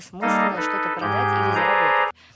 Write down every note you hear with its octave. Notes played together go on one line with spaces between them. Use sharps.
G3 A#3 D#4 A4 D#5 F5
D#4 A4 B4
G#2 G#3 G4 G6
G#4 A4 B4 C5 D5 A#5